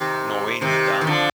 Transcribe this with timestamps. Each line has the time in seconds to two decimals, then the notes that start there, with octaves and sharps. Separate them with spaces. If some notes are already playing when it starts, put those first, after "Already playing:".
Already playing: C3 D#3
0.61 C3 D#3
1.01 D#3
1.07 D3 F3